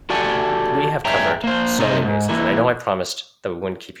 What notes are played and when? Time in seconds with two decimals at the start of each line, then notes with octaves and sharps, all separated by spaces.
0.10 F#4 G4 A4 D5 F#5 G#5
1.05 G2 G#4 C#5 E5 G5 A#5
1.44 A#3 C5
1.78 C3 D#4 C5 D#5
2.01 C#2 G#2
2.29 E3 A#3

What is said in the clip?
we have covered so many bases, and I know I promised that we wouldn't keep